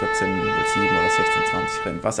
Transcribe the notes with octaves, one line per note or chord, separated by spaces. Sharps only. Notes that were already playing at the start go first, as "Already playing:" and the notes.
Already playing: A4
A4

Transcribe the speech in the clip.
14.07 oder 16.20 rennen, was